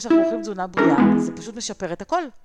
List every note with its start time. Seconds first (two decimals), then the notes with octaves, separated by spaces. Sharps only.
0.10 E4
0.77 E3 C#4 D4 A#4
0.98 E3 G#3 B3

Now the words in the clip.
שאנחנו אוכלים תזונה בריאה, זה פשוט משפר את הכל.